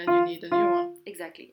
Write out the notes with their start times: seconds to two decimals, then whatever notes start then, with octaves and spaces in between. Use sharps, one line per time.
0.07 F4
0.52 F4